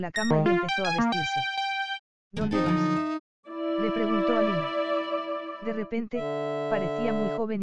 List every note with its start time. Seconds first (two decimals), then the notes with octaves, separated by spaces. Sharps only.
0.16 A#6
0.30 D#3
0.46 F4
0.69 G5
0.85 G#5
0.99 A#3
1.12 G5
1.57 G5
2.37 D3 A#3
2.51 C4 D#4 A4
2.64 D3 F3 F#3
2.96 E5
3.48 E4 D5
6.15 D3 E5